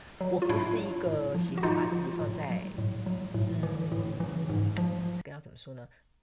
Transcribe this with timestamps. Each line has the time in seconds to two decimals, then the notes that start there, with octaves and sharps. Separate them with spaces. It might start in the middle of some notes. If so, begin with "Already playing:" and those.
0.20 F#3
0.42 F4
0.49 A2 D4 E4
0.78 F#3
1.07 A2
1.35 F3
1.58 F#4
1.63 A2 D#4 F4
1.92 F3
2.21 A2
2.50 F#3
2.78 A2
3.06 F#3
3.34 A2
3.63 E3
3.92 A2
4.20 E3
4.49 G#2
4.78 F3